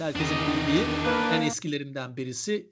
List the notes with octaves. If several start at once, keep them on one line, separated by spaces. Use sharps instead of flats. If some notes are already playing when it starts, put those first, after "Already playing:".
E2 D#3 D4 D#5
A#3 B4